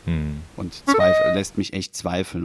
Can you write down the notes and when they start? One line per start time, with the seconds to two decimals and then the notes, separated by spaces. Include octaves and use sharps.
0.88 C#4
0.94 A4
1.00 D#5